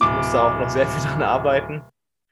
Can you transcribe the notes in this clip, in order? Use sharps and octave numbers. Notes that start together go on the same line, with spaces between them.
D1 D6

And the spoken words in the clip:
Ich muss da auch noch sehr viel dran arbeiten.